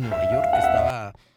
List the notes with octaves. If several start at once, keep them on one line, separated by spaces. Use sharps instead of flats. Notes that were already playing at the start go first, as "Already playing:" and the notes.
E5
F5
F5
F#5
E5
D#5